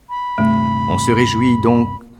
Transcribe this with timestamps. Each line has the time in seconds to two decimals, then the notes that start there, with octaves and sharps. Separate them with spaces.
0.09 B5
0.38 D#1 G2 C3 A3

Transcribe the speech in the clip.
On se réjouit donc